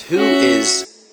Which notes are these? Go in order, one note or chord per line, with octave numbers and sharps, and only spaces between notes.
C#4 F#4 E5